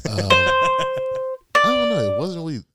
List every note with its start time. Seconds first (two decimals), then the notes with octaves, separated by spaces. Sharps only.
0.30 C5
1.55 D5